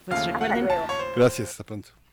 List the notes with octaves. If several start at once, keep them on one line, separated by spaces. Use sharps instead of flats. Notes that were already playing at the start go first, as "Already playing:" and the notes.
D#2 C#3 F3 A3 F5
F#5
A5
C#5
C5